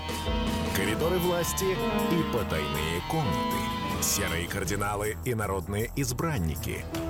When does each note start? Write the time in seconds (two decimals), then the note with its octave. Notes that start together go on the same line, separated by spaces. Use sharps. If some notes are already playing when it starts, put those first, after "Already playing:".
Already playing: D#3
0.26 A3 B3
1.01 D#3
1.39 D3
1.75 D3 A#3
1.82 A3
1.90 G#3 A#3
2.50 C#3
2.75 D3
3.00 D#3
3.24 E3 A3 B3
3.99 D#3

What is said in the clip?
Коридоры власти и потайные комнаты. Серые кардиналы и народные избранники.